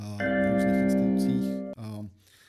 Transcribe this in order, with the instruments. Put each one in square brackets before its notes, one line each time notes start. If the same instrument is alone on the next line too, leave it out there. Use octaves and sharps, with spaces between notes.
[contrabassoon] C2 [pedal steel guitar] D5 F5 G6